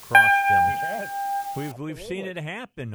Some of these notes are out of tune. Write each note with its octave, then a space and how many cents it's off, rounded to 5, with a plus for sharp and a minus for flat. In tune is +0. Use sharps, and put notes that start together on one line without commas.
G5 +30